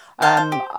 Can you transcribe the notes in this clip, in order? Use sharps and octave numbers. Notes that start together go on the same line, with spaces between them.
C5 F5 A5
C5
G4